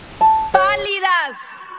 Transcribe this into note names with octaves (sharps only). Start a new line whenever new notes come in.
A5
C#5